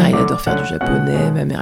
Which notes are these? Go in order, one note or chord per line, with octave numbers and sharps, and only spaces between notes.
D3 F#3 A3 C#4 D5 D6
D3 F#3 A3 C#4 F#5 F#6
B2 G#3 C#4 F#5 F#6
B2 G#3 C#4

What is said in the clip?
père, il adore faire du japonais, ma mère,